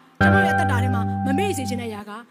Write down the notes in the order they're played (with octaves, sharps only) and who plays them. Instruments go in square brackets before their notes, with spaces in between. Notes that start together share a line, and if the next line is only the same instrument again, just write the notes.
[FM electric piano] G2 G5